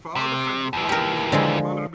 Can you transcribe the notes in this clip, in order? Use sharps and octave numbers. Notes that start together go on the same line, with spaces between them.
C3
D#2 E3
G4 A#4
D3 F3 G#3